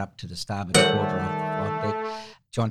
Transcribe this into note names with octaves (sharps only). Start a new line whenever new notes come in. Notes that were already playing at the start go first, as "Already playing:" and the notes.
D#3 G3 A3 A#4 C5 C#5 F#5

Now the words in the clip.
up to the starboard quarter of the flight deck. John